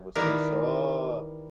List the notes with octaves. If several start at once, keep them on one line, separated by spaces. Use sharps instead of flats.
D#3 E3 G3 B3 A#4